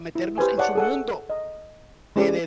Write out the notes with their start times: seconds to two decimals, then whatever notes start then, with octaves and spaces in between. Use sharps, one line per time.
0.15 E4
0.38 G4 B4 C5 G#5
0.58 C#5 D5 F#5 A5
0.75 G#4 A4 F#5
1.30 D#5
2.16 G#3 C#4 G4 D5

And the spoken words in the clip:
meternos en su mundo de, de-